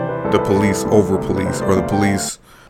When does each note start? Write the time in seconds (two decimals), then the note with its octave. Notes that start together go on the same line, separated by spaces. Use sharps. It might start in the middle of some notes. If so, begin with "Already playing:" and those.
Already playing: C3 E3 C5 D5 G5
0.09 B4
0.24 C2 A4
0.39 B4
0.51 C2 A4
0.85 D2
1.15 C3
1.36 B4
1.46 C3 C5
1.62 D5
1.76 D2 F5
1.92 G5
2.08 F5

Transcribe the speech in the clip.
the police over police or the police